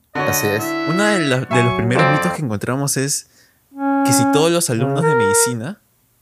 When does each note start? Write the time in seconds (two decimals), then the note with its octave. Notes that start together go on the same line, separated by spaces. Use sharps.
0.15 D3 F#4 C#5 D#5
0.59 E4 E5
1.51 F#3 E5 G#5 C#6
1.96 F2 C4 C5 D5
3.74 C#4
4.73 C#3
5.02 A#4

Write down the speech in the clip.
Así es. Uno de los primeros mitos que encontramos es que si todos los alumnos de medicina